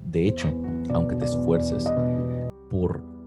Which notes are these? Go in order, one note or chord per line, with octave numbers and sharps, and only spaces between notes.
E2 C5
E2
E2
B2 D5
B2
D5
E2
E2 D5
E2
D#5
B2
B2